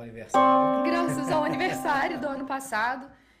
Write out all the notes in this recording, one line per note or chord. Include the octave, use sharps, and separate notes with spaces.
C4 D5 C#6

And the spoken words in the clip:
aniversário. Graças ao aniversário do ano passado,